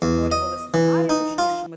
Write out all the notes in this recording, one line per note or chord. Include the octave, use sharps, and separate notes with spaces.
E2
D#5
E3
D#4
F4